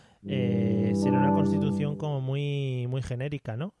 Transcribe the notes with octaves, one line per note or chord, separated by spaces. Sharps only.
G2 E3
D4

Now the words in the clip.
eh, será una constitución como muy, muy genérica, ¿no?